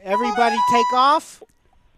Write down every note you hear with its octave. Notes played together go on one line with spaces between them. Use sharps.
B5
G#4
F#5
G#5
B5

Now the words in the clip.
Everybody take off?